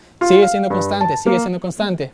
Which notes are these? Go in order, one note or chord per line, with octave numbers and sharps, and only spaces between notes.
F4
F5
G2
A5
A#3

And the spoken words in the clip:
sigue siendo constante, sigue siendo constante.